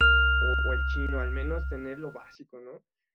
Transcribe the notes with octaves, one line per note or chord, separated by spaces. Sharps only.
C2 F6 F7